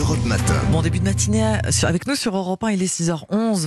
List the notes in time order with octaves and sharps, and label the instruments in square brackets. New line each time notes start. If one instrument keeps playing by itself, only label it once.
[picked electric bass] F2 A#2 G3 B3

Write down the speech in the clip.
Europe Matin. Bon début de matinée avec nous sur Europe 1, il est 6h11.